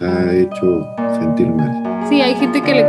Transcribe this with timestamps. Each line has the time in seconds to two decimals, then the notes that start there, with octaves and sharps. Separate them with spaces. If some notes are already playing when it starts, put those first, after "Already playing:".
0.07 G3
0.51 D#5
0.97 A#2
1.59 G#5
1.84 F#2
2.01 G#4
2.20 G#5
2.39 F3
2.63 D3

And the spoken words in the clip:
ha hecho sentir mal. Sí, hay gente que le